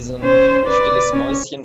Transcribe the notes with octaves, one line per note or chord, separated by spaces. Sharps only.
C#4 C5
B4 D5
C#4